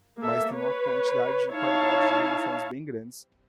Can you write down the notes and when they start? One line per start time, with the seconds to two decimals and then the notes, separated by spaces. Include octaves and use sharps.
0.19 A#3 A4 E5
0.53 B4 C#5
1.51 D#4 E4 C#5 F5 A5